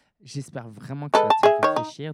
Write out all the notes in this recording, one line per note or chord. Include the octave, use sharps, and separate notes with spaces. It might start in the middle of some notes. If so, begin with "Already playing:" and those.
G#3 A4 B4
A5
G#4 E5
D#3 C#5
D#4